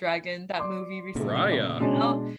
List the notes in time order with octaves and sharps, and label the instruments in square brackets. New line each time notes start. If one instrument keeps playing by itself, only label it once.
[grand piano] D5 C6 D6
[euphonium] D2 [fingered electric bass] A#2 C#3
[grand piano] B2 G#3 D4 [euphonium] C#4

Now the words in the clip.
Dragon, that movie recently. Raya. out.